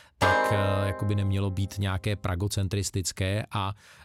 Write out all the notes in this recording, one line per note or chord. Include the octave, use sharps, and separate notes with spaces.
D#3 G3 G#3 C4